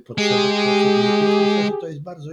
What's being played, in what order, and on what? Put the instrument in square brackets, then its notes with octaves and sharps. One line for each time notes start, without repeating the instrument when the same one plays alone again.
[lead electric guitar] G#3 [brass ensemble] G4 [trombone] G#4